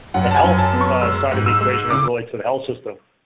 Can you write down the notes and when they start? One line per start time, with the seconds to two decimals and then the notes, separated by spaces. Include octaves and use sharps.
0.14 F#2 F#5
0.31 A5
0.36 G#5
0.44 F#2
0.59 A5
0.73 B3
0.81 C#6
1.02 G#3 E6
1.31 G#2
1.46 E6
1.61 G#3
1.90 C#3 D6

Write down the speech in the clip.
the health uh, side of the equation as it relates to the health system,